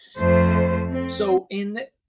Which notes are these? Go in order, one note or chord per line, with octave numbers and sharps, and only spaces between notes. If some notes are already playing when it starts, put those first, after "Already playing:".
F2 A3 C5
C4